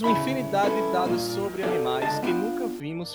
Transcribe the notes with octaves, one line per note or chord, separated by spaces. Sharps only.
D2 C#3 E4 B5
C2 C4 C#4 E4 A4 B4
G2 A#2 A#3 F4
D#4 F#4 G4 A4 D5 F5
C#2 D3 D#5 A5
B3 D4 F4 F5 G5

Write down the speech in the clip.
uma infinidade de dados sobre animais que nunca vimos